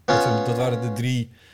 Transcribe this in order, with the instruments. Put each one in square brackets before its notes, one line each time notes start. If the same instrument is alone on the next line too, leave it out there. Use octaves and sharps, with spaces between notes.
[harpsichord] B3 C#4 F4